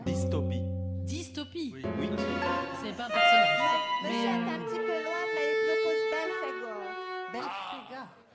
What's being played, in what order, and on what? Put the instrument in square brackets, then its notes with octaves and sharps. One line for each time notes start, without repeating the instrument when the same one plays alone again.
[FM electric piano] F#2 F#3 C4
[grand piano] F2 F#3 E4 [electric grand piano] G#3 A3 C#5
[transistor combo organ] B3 C#4 F4 [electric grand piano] C#5
[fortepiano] C5 A5
[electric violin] D#5 F5
B5
A#3
[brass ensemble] A4
F#4
F#4